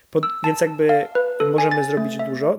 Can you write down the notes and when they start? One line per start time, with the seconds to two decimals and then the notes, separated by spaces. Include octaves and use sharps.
0.23 E6
0.44 A5
0.89 F5
1.15 B4
1.40 A4
1.58 G#5
1.71 A6
1.97 A3
2.19 E5